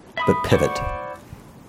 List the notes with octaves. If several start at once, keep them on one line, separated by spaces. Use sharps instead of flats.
E5 B5 D#6
E4 C5 D5 F#5 C#6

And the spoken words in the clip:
but pivot.